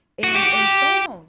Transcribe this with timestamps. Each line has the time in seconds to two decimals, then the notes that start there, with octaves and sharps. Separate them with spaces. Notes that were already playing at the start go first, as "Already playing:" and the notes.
0.24 F#4
0.36 G4